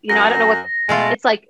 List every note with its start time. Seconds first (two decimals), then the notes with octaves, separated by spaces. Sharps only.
0.10 F#2 A#6
0.89 B2 G#3 A3 F4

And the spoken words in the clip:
You know, I don't know what it's like.